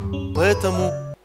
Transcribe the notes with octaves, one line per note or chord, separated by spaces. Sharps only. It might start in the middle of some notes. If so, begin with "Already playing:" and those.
Already playing: E2 G2 G4
C#4
F#2 A4
B4
F#2
C#5
E5
C#3 D5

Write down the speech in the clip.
Поэтому